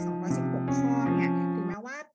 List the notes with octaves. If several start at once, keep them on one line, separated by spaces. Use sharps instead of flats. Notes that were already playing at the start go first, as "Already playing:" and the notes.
Already playing: F3 D#4
C3
C#4
F3